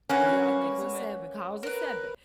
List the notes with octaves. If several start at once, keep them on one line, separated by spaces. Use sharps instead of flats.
A#3 C#4 F#4 B4
A#4 B4